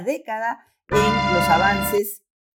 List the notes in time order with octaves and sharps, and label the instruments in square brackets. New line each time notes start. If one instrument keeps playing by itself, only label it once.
[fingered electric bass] C#2 G2 [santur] B4 D5 [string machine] F5